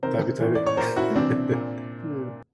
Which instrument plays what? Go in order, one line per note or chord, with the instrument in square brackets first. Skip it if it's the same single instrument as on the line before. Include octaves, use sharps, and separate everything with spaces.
[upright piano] C3 D#3 A#4 C5
A2 E3
D5
C#5
A#2 A#4 C5
E4 F#4
C3 E3 C4 D4
A#2